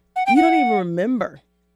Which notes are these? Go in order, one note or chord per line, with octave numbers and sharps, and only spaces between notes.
F#5
G5
F#5